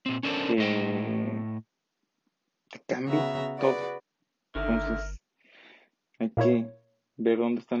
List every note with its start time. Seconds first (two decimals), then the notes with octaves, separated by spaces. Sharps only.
0.06 A#2 C4
0.23 C#4 D4 A4 A#4 C5
0.58 A2 D#5 G5
3.06 C#3 B3 F#4 G#4 E5 A#5
3.56 F#4 G#4 B4 D5
4.55 G1 D3 D#3 A#4 E5
6.37 A#2 A#3 E4 C#5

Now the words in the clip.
que te cambie todo. Entonces, hay que ver dónde están